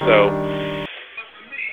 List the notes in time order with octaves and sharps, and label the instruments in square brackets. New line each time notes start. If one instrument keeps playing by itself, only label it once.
[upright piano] D#3 G3 D4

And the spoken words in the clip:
So,